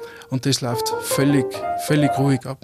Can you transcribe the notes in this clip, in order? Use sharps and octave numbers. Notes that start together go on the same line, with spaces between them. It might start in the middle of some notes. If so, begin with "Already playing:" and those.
Already playing: A#4
A4
A#4
C5
D4
G4
D#5
F5
C5
D5
F5
D#5
G5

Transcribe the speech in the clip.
Und das läuft völlig, völlig ruhig ab.